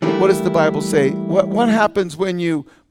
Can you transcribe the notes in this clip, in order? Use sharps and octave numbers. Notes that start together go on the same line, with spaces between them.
E3 G3 A3 A#3 D4 E4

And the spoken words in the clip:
what does the Bible say? What, what happens when you